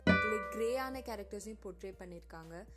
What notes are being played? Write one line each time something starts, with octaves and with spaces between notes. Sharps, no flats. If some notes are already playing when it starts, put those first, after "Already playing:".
B4 D5